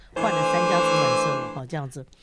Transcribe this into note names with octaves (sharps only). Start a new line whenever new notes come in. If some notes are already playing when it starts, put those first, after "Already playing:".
E3 A3 D4 C5 G#5